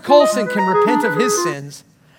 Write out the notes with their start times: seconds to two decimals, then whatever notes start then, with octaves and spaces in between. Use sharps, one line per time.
0.08 F4
0.20 D#5
0.33 G#3
0.46 B4
0.58 A#5
0.74 G#4
0.87 D4
1.03 B4
1.16 G#4
1.37 F4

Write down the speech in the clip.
Colson can repent of his sins,